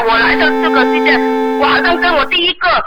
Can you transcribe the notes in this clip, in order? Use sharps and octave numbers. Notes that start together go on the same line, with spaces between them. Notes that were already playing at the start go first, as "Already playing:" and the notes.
C4 A4